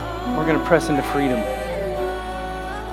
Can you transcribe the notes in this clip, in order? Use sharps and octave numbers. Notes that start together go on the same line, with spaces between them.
B3
E4
F#5
F#5
D#5
C5
D5
F#4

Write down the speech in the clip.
we're going to press into freedom.